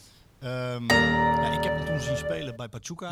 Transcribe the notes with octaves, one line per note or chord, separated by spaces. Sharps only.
D#1 A#3 D5 A#5 F7